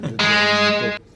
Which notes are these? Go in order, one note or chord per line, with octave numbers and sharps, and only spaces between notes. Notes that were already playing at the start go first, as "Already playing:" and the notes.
G#3